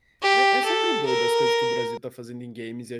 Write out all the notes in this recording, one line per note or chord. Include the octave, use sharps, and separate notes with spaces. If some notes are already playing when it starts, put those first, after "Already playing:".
G4
A4
A#4